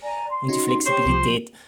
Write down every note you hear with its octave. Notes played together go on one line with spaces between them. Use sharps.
D5 G#5 A#5
C6
C#4 D#4 F#4
G4 C5 C#5 C#6
C2 F3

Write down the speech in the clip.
und die Flexibilität,